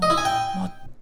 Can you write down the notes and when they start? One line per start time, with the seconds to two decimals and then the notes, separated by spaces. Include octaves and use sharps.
0.02 D#5
0.10 E4
0.18 G#5
0.25 G5